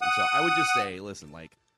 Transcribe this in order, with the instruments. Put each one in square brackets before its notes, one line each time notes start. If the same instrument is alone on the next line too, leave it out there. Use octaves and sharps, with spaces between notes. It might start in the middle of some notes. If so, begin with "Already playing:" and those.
[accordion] F#5 D#6